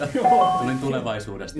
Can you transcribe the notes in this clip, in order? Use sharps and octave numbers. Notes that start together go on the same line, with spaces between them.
F#5
C#6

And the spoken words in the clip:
joo. Tulin tulevaisuudesta.